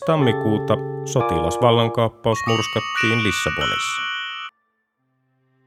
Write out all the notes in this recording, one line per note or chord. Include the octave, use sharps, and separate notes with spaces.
C#5
C#3 G4 A4 A6
F4 A#4 D5 G#5 D6
C#6 A#6
D6 D#6 C#7 F7 F#7
D6 F#6 A#6 D7 E7 F7
E6 F#6 F#7 G7